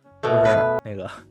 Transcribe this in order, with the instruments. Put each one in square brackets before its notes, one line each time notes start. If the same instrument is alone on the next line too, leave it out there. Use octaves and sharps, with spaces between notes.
[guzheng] B2 A3
B4